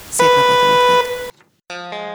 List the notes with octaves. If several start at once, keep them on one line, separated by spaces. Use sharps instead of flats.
B4